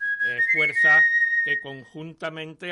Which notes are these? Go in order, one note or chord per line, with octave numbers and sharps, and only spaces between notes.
G#6
G#6
A#6
C7
C#7
A#6